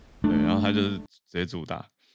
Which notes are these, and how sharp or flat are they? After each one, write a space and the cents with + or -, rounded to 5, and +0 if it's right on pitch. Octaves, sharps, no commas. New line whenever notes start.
A3 -10 D4 +15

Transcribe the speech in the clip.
对，然后他就是直接主打，